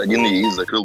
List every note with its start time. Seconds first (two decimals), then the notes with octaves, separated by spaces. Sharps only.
0.09 G2
0.18 A#5
0.27 F#2
0.43 A#5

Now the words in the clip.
один ИИС закрыл